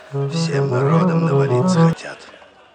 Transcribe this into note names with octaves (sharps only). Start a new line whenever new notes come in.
C#3
E3
C#3
B2
C#3
E3
F#3
E3
E3
C#3
B2
F#3
E3